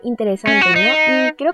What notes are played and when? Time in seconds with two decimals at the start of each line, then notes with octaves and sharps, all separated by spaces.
0.47 C#4
0.61 F#4
0.76 D#4